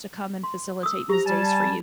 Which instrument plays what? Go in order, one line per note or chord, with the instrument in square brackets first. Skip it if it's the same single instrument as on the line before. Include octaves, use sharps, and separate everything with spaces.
[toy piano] C6
D#6 E6
[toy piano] G4 C5 [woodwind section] A#5
[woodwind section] G3 G#5 A5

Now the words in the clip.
to come and facilitate these days for you.